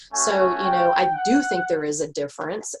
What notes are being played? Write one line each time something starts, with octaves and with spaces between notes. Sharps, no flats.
A3 C#4 F#4 G#5
G5
F#5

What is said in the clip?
So you know i do think there is a difference.